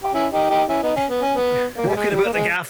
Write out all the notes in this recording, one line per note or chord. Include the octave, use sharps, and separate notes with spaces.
G4
C#4 E4
D#4 G4
D#4 G4
C#4 E4
B3 D#4
C#4
B3
C#4
B3
A#3
G3
G#3
G3
A#3
G#3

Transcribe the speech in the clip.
I'm loving life now. Walking about the gaff